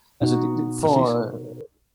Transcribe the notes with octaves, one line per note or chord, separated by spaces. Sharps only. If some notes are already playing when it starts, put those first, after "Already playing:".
B2 D#4 F#4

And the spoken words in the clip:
Altså det, det, for øh,